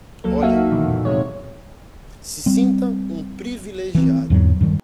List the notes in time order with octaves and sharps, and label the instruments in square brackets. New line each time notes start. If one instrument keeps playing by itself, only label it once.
[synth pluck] C#2 F#3 A#3 A4
A#3 D#4 F#4 E5 F5
G2 B2 D#3 E3
F2 A#2
C3 G#3 C#5
[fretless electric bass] G3 C4
E3 C4
E2 G#2 D3 F#3
G2 D#3 G3